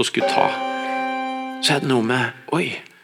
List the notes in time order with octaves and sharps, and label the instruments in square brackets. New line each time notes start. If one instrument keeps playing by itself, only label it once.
[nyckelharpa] C4 G5 [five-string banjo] G4 C#5